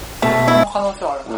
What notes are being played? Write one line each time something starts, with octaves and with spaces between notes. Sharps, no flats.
B2 A3
E4